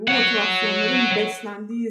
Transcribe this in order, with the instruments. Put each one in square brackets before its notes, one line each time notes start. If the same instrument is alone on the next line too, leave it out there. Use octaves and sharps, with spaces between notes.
[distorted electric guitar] C#5 F#5